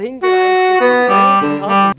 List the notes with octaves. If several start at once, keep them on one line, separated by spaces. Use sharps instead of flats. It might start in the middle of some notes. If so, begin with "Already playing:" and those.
F#4
B3
G3
D3
G3